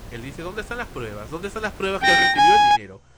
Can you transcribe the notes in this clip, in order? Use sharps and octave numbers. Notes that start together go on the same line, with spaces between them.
G5 A#6
G#5